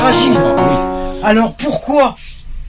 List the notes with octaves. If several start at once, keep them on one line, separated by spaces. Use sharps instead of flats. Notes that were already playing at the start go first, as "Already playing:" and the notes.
Already playing: D#3
F4
C#4
F#3